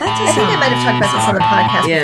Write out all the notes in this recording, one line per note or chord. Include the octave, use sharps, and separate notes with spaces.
A2
B2
B2
A2
A2
B2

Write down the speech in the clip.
That does I think I might have talked about this on the podcast Yeah.